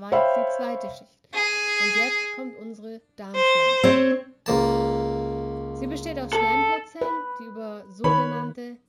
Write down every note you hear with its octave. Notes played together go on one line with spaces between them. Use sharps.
C5 C#5 E5 F5 G5 B5
G#4
C5
C4 C#5
C#2 A#3 A5
A4
B4
D#3 B4 C#5 B5